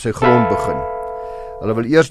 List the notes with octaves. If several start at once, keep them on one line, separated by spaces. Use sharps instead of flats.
A4 B4 E5 F5 B5